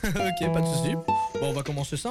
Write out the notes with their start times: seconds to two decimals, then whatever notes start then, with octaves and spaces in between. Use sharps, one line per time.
0.19 F5
0.43 E3
1.08 A5
1.35 A#4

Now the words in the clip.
ok, pas de souci. Bon, on va commencer ça.